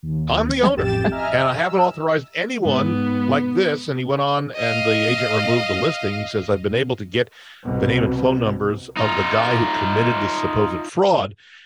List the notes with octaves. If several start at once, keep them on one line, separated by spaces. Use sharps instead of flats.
D#2
A1 F2 G4 G5 A6 E7
D#5 E5 G#5 A#5 F6
E6
G#2 B3
D#5 F5
C2 B2
D#4 F4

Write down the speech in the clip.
I'm the owner. and I haven't authorized anyone like this. And he went on and the agent removed the listing. He says, I've been able to get the name and phone numbers of the guy who committed this supposed fraud.